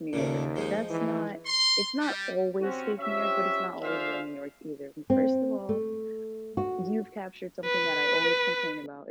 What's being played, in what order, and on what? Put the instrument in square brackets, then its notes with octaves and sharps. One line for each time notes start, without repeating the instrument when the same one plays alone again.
[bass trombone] D#2 [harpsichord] A#2 C#3 A3
[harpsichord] F3 G#3 D#4
[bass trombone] E3
[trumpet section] C6
G3
[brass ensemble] C3 C4 C#4 F#4
F3 C4 C#4 G4 E5
F4 G#4 C5 D5 E5 F5
[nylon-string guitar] C4
A3
F#4
[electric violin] B4